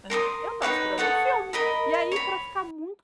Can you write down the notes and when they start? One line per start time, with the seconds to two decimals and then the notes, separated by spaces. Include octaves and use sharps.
0.10 A#4 C6 D6 D#6
0.62 D#4 G4 B4 C#5
0.98 A4 C#5 F#5 D#6
1.53 A#4 D#5 B5
2.12 C#5 B5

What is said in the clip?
Aham. eu tava esperando o filme. E aí, pra ficar muito